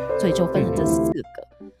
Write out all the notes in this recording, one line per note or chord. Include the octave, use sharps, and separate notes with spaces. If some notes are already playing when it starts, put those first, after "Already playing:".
Already playing: C3 B4 D5
A4 C5
C3
G4 B4
D2 F4 A4
E4 G4
E3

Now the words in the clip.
所以就分成这四个。